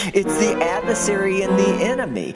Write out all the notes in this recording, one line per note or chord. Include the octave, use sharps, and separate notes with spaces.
D#3 F#3 A#3
B4
F3 A3 C#4 C5
F#3 A3 C4 B4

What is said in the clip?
It's the adversary and the enemy.